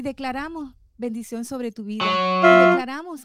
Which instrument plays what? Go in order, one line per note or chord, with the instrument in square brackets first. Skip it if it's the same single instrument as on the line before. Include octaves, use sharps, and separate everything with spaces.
[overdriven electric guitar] F#3
[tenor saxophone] F4 [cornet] E5